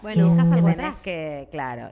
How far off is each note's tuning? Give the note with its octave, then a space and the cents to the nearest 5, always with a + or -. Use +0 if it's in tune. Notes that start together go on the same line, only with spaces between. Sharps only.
E3 +40